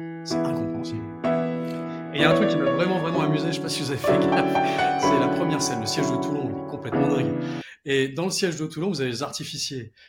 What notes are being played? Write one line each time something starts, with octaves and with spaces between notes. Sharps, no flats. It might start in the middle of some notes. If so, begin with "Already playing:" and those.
Already playing: E3
E3 B3 E4
E3 B3 E4 E5
E3 B3 E4 D5
C#5
D5
C#5
D3 F#3 C#4 E4
D5
D3 F#3 C#4 E4 E5
G5
G5
F#5
D3 F#3 C#4 E4 B5
D3 F#3 C#4 E4
C#3 E3 B3 D4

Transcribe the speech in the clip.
c'est incompréhensible. Mmh. Et il y a un truc qui m'a vraiment, vraiment amusé, je sais pas si vous avez fait gaffe, c'est la première scène, le siège de Toulon, il est complètement dingue. Et dans le siège de Toulon, vous avez les artificiers.